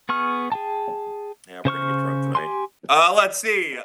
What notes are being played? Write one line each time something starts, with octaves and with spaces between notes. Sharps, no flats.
B3 G#4 C#6 F6
G#4 G5 A5
C#3 C5 C#6 F6
G4 G#5 C6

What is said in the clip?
Yeah, we're gonna get drunk tonight. Uh, let's see.